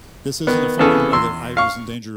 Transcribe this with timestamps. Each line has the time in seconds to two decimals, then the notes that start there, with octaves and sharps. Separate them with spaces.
0.47 D#3 B3
0.79 C#3 E3 B3 G#4 A4
1.12 E2 C6 E6
1.57 F5 C#6